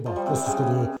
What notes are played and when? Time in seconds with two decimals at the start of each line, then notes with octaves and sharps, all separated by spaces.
0.06 F3
0.16 G3
0.26 C3
0.36 G3
0.46 C#3